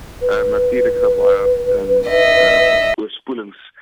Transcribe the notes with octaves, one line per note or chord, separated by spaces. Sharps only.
B4
D#5 E5